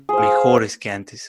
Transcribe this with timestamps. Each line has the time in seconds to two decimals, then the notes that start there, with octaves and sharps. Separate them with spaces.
0.09 G#4
0.13 C5
0.17 F5